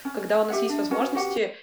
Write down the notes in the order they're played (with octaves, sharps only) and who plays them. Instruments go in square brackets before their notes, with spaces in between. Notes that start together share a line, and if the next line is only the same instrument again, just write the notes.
[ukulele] C#4
G4 E5 F#5
D4
C#4 F#4 B4 F#5
F#4 G4 F#5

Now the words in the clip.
когда у нас есть возможности